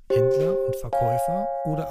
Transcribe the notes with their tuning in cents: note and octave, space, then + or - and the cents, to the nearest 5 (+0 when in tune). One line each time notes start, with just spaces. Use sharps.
G4 +0 C5 +25
C#5 -25 F5 +0 G#5 -20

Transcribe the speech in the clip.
Händler und Verkäufer oder